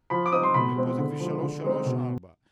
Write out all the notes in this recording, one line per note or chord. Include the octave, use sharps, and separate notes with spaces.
F3 B5
D6
C4 D#4 D#6
C6
B2 B5
G#3 C4
D3
F3 G#3
D3
G#3 C4 D#4
B2